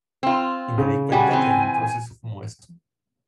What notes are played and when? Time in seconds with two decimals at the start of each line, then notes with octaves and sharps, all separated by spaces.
0.23 C4 F4
0.78 C#3
1.12 G3 F#4 G#5
1.31 E3 C4